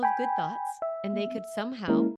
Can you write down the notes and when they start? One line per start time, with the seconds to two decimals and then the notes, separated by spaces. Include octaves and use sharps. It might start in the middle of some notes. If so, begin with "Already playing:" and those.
0.03 G5 G#5 B5
0.82 E5
1.88 G#3 A#3 C#4 E4 A#4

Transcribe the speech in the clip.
of good thoughts, and they Mhm. could somehow